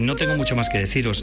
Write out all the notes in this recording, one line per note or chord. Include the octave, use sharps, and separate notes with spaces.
A#4
C5
D#5
F5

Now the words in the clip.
no tengo mucho más que deciros